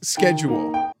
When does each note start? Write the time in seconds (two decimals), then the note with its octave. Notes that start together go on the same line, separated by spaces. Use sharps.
0.17 D#3 G5
0.48 A#3 D#4
0.74 G5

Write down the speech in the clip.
schedule,